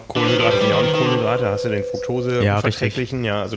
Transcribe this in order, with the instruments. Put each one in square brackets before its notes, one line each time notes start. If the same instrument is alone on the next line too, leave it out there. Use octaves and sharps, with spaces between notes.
[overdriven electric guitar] D3 [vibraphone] B4
[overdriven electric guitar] D#3 [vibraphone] C5
[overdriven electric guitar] F3 [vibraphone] B4
[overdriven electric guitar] G3
G3
D#3
D#3
D#3
D3